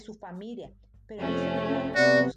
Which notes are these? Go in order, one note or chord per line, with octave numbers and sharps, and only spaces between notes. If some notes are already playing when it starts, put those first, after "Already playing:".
F2 C3 A3 C#4
C3 B3 F#4 D5